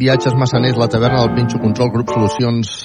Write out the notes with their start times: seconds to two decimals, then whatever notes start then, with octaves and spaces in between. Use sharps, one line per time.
0.10 F4 F#4 A4 F5 D#6
0.52 D#3 F3 G#4 B4
1.03 C#2 G#4 F5 F#5 D#6 G6
1.24 A#2 F3
1.60 F2 A2
2.07 F#4 A4 D5 C6 C#6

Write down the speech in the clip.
Viatges Massaners, la taverna del Pinxo Control, Grup Solucions